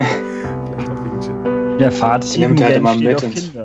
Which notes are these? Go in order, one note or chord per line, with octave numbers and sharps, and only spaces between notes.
A4
G3 B3 B4
C2
B2
G3
B2 B3 B4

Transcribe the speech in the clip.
Vielleicht auch wegen Gin. Ja, Fahrt Die nimmt halt immer mit ins Kinder.